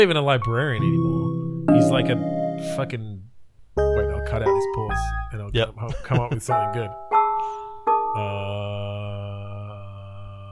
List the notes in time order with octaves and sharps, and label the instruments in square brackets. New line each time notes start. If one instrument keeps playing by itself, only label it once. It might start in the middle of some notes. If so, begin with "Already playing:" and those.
[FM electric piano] C#6
[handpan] C3 E3 F3
[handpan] E3 G3 C#4 [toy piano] D4 [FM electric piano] D#5 F5
[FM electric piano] C#2 G#4 D#5 G6
G4 A#5 B5
A1 G5 D#6 G#6
[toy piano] G4 C5 E5 G#5 E6
G#4 F#5 A5 B5 D6 E6
D#4 G#4 A#4 A5 D6 D#6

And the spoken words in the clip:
even a librarian anymore. He's like a fucking. Wait, I'll cut out this pause and I'll Yep. come, I'll come up with something good. Um,